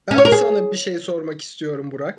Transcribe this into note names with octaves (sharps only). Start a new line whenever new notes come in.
C#4
C#5
A#4
G#4